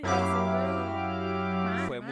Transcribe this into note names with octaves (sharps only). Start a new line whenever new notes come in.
F#2 F#3 E4 G4 F5 D6